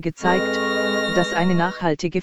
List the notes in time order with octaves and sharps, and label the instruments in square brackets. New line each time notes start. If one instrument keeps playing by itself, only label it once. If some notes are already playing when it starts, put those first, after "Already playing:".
[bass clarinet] F2 [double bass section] G#3 [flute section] B4 D#5 C#6 [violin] F6 A#6